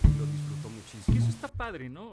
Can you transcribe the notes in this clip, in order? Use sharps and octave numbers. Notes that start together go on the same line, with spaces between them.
D3
A#2